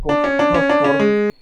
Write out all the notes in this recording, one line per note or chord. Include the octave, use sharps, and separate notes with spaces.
D4
C#4
D4
C#4
D4
C#4
G#3